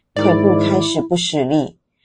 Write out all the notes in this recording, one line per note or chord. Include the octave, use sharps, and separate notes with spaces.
G#2 D#3 E4 D5